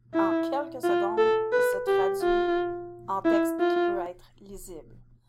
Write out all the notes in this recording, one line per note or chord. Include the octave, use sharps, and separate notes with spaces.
E4
F4
A4
B4
G4
F4
E4
F4